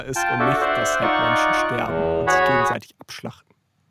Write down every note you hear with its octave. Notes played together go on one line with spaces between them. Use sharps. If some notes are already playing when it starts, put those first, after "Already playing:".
F4 G5 A5
D4 F#4 A4 E5
C5 D5 E5 F#5
D#4 F4 D5 F#5 C#6
E2
F#4 G#4 C#5 F#5 B5